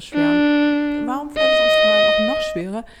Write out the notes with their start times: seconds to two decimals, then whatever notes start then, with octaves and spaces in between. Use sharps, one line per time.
0.14 D4
1.37 D#5